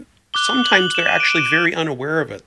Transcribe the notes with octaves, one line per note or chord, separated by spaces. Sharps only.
D6 F#6 G7
F#7
E7
D#7
D7
D#7